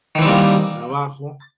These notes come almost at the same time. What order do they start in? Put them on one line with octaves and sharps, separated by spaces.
D#3 E3 C4 G3 A#3